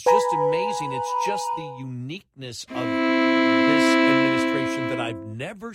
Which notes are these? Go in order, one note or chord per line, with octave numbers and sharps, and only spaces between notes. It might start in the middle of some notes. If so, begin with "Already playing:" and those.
B4 G#5 A#5 B5
C4 E4